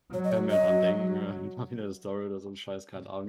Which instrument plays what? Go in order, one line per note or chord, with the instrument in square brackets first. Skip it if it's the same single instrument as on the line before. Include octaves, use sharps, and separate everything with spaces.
[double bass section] F#3 [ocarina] C#5
[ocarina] D#5
C#5
D#5